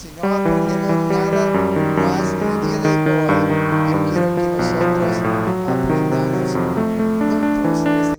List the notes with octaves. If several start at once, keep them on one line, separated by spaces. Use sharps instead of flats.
G3
E3
G3
E3
G3
G3
F#2
D#3
F#2
F#2
G#3
D#3
D#3
D#3
G2
D#3
D#3
G2
F3
F3
B1
F3
A2
A2
F#3
C3
D#3
C3
F#3
F2
A3
A3
D4
D4
E3
D4